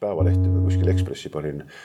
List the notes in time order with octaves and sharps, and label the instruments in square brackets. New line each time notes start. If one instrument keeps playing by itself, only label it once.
[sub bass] F#2